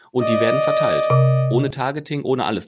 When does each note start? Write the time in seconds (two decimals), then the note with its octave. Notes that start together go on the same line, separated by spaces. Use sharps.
0.20 D5 D#5
1.10 C3